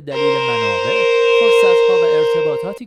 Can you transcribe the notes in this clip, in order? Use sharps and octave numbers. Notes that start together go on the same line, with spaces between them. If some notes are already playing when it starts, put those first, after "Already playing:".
A#4 C5